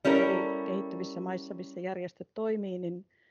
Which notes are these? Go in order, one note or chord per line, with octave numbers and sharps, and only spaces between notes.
G3 C#4 E4 A4 A#4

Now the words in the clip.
eri kehittyvissä maissa, missä järjestöt toimii, niin